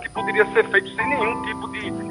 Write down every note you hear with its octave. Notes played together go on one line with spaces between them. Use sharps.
C3 E3 G3 G5 B5
F2 C3 E3 G3 A5 C6
B5 D6
A2 E3 G3 B3